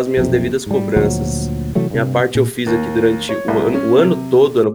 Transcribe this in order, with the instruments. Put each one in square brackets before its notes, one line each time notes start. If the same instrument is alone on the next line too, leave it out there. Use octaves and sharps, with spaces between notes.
[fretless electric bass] B1 F2 C3
G#2 G3
D2 A#2 F3 F#3
C3 E3 F#3 A3
G2 C3
A#2
[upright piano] D#2
C#5
C2
C#4
C3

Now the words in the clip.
as minhas devidas cobranças. Minha parte eu fiz aqui durante o ano, o ano todo, ano